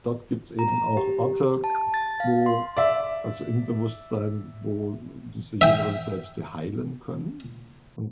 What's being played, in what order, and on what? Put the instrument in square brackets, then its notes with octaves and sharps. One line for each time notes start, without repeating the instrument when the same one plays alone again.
[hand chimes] A#5
G4
A5
A6
F5
C6
[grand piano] D5 E5
[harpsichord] E5 G5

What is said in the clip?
dort gibt es eben auch Orte, wo, also im Bewusstsein, wo diese jüngeren Selbste heilen können. Und